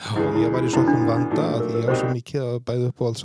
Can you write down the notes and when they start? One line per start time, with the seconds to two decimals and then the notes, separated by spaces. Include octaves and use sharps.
0.16 D2 C#3 E3 G#3 E4
0.35 E4
0.54 F4
0.73 F#2 D3 F#3 B3 E4
0.88 D4
1.02 D4
1.17 D4
1.31 A#2 F#3 A3 D#4
1.60 A#4
1.74 A#4
1.88 C2 B2 G3 C4 D#4 C5